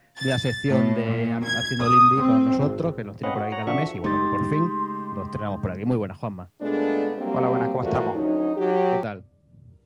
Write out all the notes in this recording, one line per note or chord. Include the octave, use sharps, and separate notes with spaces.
A6
A2
A#2
G#6
D#6
C4
G#1
C4 C#4 B4 D#5 F5 F#5
F#4
C#5 F#5 A#5
D3 F3 D4 F#4 E5 C#6
C#3 G#3 A3 D#4 G4 C6 A6
A#2 G#3 A3 B3 D4
F#3 G3 A#3 C4 G4
E3 F3 G3 A3 A#3 F#4
D2 F#3 C#4 D#4
F#3 G4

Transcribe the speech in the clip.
de la sección de Haciendo el Indie con nosotros, que nos tiene por aquí cada mes, y bueno, que por fin lo estrenamos por aquí. Muy buenas, Juanma. Hola, buenas, ¿cómo estamos? ¿Qué tal?